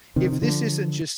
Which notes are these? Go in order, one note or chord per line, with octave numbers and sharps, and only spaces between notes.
C3 D#3
D#3
D3 F3